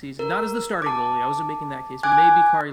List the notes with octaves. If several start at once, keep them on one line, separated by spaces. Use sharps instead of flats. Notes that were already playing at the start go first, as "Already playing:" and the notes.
A#4
A5 D6
G#5 D6 F#6 G#6